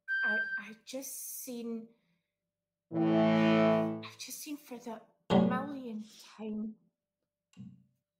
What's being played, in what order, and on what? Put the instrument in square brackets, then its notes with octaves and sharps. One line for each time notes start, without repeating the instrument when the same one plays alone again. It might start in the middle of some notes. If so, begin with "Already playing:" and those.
[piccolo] G6
[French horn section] A2 E3
[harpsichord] A2 F#3 G3